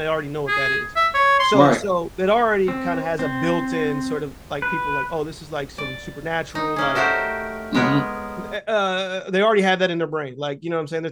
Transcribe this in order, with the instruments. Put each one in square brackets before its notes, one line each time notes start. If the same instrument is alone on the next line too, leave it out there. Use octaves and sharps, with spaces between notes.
[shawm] G#4
E5
C#5
C6
[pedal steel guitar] C4
C4
B4
[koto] D5
D#4
A#3 C#4 G#4
A3 F#4 G4 A#4 C5
G#3 B3 A#4 B4 C#5